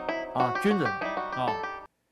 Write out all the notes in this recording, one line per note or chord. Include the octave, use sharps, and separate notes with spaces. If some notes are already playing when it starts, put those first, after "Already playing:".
Already playing: F#3 C4 D#4
E4
F#4
G4
F#4
G4
G3 D#4 E4
F#4
G4
A4
G4